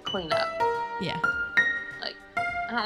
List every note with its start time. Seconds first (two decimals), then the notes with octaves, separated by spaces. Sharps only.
0.07 F#7
0.32 E5
0.60 A#4
1.24 F6
1.57 A#6
2.37 F5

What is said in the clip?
clean up. Yeah. Like i don't